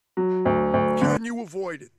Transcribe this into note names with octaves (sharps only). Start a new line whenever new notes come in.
F#3
D2
D2
D3